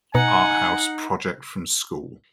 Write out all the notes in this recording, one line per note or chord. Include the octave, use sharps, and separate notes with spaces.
B2 D#4 F#5 G#5